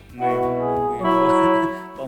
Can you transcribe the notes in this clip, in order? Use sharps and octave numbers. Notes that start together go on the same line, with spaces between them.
B2 B3 E4 F#4
G#4
F#3 E4 C#5